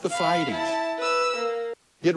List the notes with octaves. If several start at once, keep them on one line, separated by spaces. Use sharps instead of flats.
F5 B5
E4 A5
B4 E6
A#3